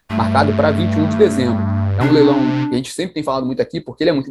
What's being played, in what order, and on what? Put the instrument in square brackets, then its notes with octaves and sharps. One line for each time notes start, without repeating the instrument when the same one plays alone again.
[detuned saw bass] G2 [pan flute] A3
[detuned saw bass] C3 [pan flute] D4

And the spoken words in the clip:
marcado para 21 de dezembro. É um leilão que a gente sempre tem falado muito aqui, porque ele é muito